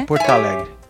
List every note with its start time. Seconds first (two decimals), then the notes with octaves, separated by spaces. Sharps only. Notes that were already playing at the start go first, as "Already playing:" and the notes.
0.16 E5
0.20 G#5
0.24 C#5
0.29 G4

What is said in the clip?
em Porto Alegre.